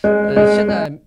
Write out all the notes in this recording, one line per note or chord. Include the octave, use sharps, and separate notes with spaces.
G#3
G#3
G#3